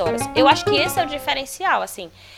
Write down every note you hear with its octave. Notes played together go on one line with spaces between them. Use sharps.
A#3
C#4
D#4
F4
G#4
F4
C#4
C4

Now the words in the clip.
horas. Eu acho que esse é o diferencial, assim.